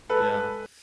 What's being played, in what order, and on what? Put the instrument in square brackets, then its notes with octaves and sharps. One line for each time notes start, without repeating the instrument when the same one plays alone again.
[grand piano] G#3 A4 B4